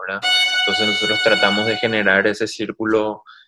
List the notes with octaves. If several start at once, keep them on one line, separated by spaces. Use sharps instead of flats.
F#5
F#5